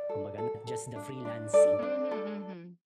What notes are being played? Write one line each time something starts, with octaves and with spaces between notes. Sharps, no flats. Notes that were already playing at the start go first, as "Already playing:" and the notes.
Already playing: D5
A4
A4
A4
D4
D4
A4 D5
D4
A4